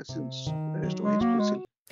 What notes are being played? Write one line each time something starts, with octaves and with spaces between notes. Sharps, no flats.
C3
D#3
F#3
G#3
A#3 F#4
G#3